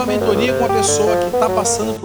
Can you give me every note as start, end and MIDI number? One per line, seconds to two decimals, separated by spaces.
0.08 0.20 56
0.21 0.33 42
0.34 0.43 37
0.47 0.68 48
0.69 0.86 67
0.88 1.04 50
1.06 1.26 53
1.33 1.44 59
1.48 1.61 54
1.64 1.76 58
1.82 1.95 45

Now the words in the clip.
uma mentoria com uma pessoa que está passando por